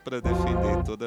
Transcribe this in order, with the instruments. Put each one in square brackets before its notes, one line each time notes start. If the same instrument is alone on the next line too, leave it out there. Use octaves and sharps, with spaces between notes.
[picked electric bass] D#1 B1 F2 [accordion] B2 F3 F4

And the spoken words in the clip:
para defender toda